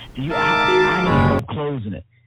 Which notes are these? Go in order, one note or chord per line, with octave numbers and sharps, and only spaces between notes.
D#3 G#3 A#4 E5 F5 A5 D6
F#4
F#1 A2 G3 G#3 B4 C#5